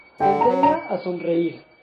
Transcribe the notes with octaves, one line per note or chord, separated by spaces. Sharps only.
D3 G5
A#5
F#3
A#5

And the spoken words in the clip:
Te enseña a sonreír.